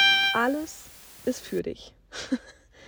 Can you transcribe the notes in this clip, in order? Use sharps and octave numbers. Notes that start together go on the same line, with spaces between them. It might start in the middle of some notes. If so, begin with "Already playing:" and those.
Already playing: G5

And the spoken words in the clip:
Alles ist für dich.